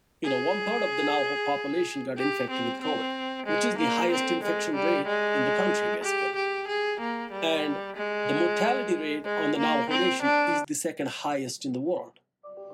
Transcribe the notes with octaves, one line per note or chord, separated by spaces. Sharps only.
G#4
G4
C4
C4
G#3
A#3
C4
G#3
G3
G#3
G4
G4
G#4
A#3
G3
G#3
G#3
A#3
C4
D4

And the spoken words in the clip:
you know, one third of the Navajo population got infected with COVID, which is the highest infection rate in the country, basically. And the mortality rate on the Navajo Nation is the second highest in the world.